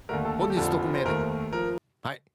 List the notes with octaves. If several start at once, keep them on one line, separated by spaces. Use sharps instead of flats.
D#2 D3 A3 A#4
A4
A4
G4
F1 F2 D3 F3 A4
C5
D#2 D#3 A3 A#4
F3 A#4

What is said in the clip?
本日匿名で。はい。